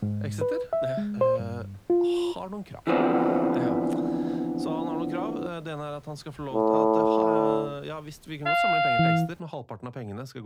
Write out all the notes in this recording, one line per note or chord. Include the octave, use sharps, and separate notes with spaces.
G#2
B4
E5
G#3
C5
G2
F4
D3 E3 F3 B3 C4 D4
A2
F5
E3